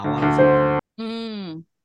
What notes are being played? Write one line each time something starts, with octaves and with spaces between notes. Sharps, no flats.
D2
D2
D3 C5